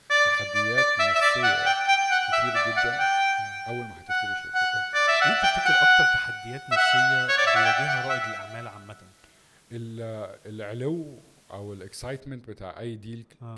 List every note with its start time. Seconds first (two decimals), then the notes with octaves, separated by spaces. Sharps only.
0.10 D5
0.54 D5
0.77 D5
0.99 E5
1.15 E5
1.21 D5
1.43 F#5
1.66 G5
1.88 G5
2.11 F#5
2.33 E5
2.55 D5
2.77 F#5
2.99 G5
4.10 F#5
4.55 F#5
4.94 D5
5.08 E5
5.21 F#5
5.43 G5
5.66 F#5
6.71 E5
6.77 F#5
7.29 C#5
7.38 D5
7.47 E5
7.56 F#5
7.65 G5
7.88 F#5
8.09 E5